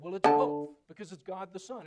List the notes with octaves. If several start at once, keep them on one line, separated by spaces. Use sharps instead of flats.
D3 A5